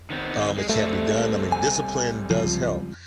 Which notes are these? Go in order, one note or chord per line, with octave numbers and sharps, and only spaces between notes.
D#3 B3 C4
G#3
G3 A3 C4 A4
G#5
C#2 F3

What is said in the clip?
um, it can't be done. I mean, discipline does help.